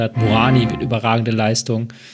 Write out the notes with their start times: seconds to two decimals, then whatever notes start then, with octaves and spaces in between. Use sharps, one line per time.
0.15 D2 C4 F4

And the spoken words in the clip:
hat, Murani überragende Leistung.